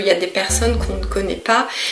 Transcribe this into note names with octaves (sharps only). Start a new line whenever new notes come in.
D2
A1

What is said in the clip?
y a des personnes qu'on ne connaît pas,